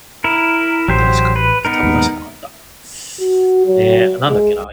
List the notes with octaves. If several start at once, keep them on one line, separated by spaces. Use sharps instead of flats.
E4 A#4
A1 F#3 G4 C5
B4
B3 D#4 A#4
D#2 G#2
F#4
F#3
G#3